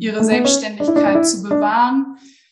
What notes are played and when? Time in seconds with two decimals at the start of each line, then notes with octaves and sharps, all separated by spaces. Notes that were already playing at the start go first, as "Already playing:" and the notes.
0.19 A3
0.32 B3
0.44 C#4
0.80 D4
0.88 E4
0.96 D4
1.06 D4
1.15 E4
1.51 D4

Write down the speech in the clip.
ihre Selbstständigkeit zu bewahren,